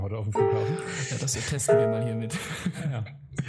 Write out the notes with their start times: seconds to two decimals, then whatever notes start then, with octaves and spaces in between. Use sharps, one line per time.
0.35 G4 A4 A#5
1.68 G#4 A#4 E5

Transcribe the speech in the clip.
heute auf dem Flughafen. Ja, das testen wir mal hiermit. ja, ja.